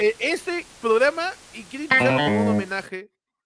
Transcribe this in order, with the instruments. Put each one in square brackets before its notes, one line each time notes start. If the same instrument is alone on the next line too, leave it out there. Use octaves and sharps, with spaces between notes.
[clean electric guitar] C4
B2
C3
D3
G#2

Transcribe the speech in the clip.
este programa, y quiero iniciarlo con un homenaje